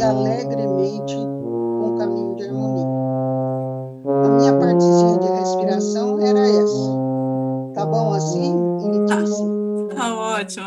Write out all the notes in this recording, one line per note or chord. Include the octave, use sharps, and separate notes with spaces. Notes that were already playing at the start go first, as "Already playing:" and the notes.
Already playing: C3
C#3
C#3
A#2
C3
C#3
F3
F#3
G#3
G#3
C3
D#3
F3
G#3
G#3
F#3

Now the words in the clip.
alegremente com o caminho de harmonia. A minha partezinha de respiração era essa. Tá bom assim, Letícia? Ah, tá ótimo,